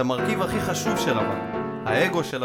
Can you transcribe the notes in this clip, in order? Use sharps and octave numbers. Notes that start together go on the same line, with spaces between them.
G#2 D#3 G3 B3 E4 F#4
G#2 D#3 G3 B3 E4
G#2 F3 A#3 C#4 E4 F4
A#4
A4
G#2 F3 A#3 C#4 E4
C#3 F#3 A3
C#3 F#3 A3 G4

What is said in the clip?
המרכיב הכי חשוב של הוואר, האגו של